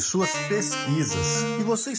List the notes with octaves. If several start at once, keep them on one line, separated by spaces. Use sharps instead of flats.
D#4
D3 D4
D4
C4
D3
D3 A#3
A3